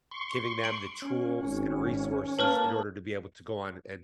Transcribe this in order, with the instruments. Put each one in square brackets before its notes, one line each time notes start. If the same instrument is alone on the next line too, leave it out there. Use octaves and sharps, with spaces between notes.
[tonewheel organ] C6 C#6
[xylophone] D7 F#7
[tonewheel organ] C#4
[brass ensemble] G#1
[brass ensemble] A#3 A5 [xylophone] B4 C#5 F6